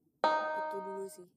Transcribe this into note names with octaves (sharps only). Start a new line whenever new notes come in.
D#4